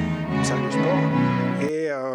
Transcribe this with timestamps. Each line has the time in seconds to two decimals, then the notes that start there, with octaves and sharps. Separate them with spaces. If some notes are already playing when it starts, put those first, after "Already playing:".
Already playing: E2 D#3 A3 D#4
0.28 C#3 G#3 B3 F#4
0.70 D#3 A3 C#4 B4
1.11 B2 F#3 C#4 E4 B4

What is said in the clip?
une salle de sport. Et